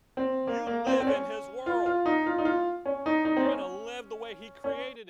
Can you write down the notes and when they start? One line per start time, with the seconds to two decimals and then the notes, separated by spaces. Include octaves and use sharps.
0.17 C4
0.47 A#3
0.67 A#3
0.87 C4
1.00 C4
1.07 C#4
1.66 F4
1.86 F4
2.06 D#4
2.26 F4
2.38 D#4
2.45 F4
2.85 C#4
3.06 D#4
3.25 D#4
3.37 C4
3.45 C#4
4.64 C#4